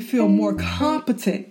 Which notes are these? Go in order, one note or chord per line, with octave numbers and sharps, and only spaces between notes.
D#4
F2
C4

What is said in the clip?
feel more competent